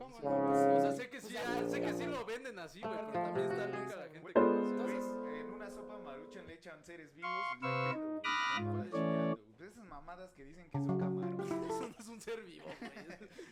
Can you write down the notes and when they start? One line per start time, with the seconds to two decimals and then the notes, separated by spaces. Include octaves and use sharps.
0.24 F2 G#2 C#3
1.44 A#1
2.84 A3
3.14 F3
3.35 C3
3.50 F#4
3.73 G#4
4.35 G#3 B3 F4 A4 C5 D5
7.23 F5 C6 C#6
7.63 C3 B4 C5 F5 C#6 E6
7.93 D#4
8.24 B5 D6 D#6 F6 F#6 A#6
8.57 G#2 F4
8.93 E3 A3 C#4 C#5 D5
10.74 C#3
10.89 F#3
11.02 F#3
11.23 F4
11.39 G4
11.51 E4
11.70 A4